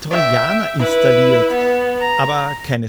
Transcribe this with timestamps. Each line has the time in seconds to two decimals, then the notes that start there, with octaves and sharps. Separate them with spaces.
0.10 E5 G5
0.79 E4 B4
1.51 B3
2.00 A#5